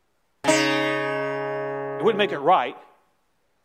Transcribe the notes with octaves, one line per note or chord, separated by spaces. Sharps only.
C#3 D#4